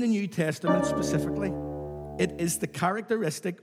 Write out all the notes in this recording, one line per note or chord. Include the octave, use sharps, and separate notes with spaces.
D2 C#4 D#4 D5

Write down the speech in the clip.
the New Testament specifically, it is the characteristic